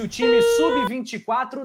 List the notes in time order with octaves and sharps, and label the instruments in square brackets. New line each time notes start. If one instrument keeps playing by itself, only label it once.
[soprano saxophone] A#4
B4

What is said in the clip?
o time sub-24